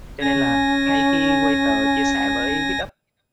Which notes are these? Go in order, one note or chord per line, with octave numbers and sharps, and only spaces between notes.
C#4 G#5 A#6